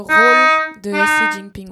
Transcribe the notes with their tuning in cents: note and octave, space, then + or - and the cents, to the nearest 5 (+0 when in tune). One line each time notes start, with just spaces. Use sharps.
D#4 +20
D#4 -25